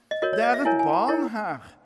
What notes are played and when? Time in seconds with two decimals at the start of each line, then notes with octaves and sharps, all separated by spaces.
0.11 D#5
0.22 F#4 A#4 C#5 D#5
0.33 C#5
0.43 D#5
0.54 E5
0.65 E4 A#4 C#5 G#5
0.79 G#5
0.93 A#5
1.08 E4 A#4 C#5